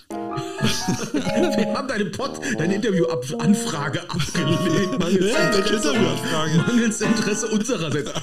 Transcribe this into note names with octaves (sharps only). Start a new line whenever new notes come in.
G#3 E4 A#4 F5
F#4 G4 G#5 D6 D#6
B2 E5 A5 G#6 A6
F#5 A#5
G#3 C#5 D#5 E5
D#2
A2
B4
A#3
G#2
F3 F#3 G#3 A#4 D#5 C#6
D#4 G#4 A#4 D#5 E5
B2 E4 A4 F5
F4 G#4
G#3 B3 D4 A4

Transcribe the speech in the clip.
Wir haben deine Pod, deine Interview-Anfrage abgelehnt. Mangels Interesse, Interviewanfrage? mangels Interesse unsererseits.